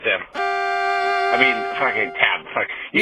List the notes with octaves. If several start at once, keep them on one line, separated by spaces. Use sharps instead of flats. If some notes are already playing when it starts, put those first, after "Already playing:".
G4 F5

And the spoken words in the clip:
Tim. I mean, fucking Tab. Fuck. You